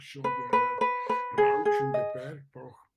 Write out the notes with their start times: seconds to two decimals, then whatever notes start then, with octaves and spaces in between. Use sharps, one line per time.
0.24 B4
0.53 B4
0.81 B4
1.09 B4
1.38 G#4
1.65 G#4
1.94 D#5